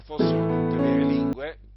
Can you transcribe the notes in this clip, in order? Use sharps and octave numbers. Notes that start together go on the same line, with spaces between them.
A2 E3 A3
B3
C#4